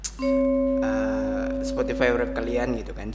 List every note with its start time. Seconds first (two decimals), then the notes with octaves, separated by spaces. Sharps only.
0.19 C4 C#5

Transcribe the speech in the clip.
eh, Spotify rap kalian gitu kan.